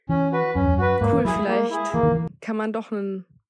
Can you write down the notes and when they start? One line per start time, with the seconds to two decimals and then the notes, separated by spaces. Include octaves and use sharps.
0.09 E3 C#4
0.32 F#4 B4
0.55 F#2 C#4
0.64 E2
0.73 F#2
0.78 F#4 B4
1.01 G#2 A#3
1.13 E3
1.24 F#3 E4 G#4
1.36 G#3
1.47 A#3
1.70 E4 G#4
1.93 E3 A#3
2.03 D#3
2.12 E3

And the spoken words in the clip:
cool, vielleicht kann man doch ein